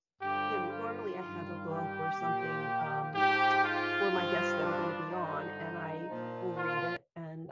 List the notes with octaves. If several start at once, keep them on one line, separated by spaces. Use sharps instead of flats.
G2 D3 F3 G4
F4
G2 D#3
G4
A#2
F3
G#2 F3 G4
F4
G2 F3
D4
G2 D3 F3 D#4
A#2 F3
F4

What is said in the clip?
You know, normally I have a book or something um, for my guests that are going to be on, and I will read it and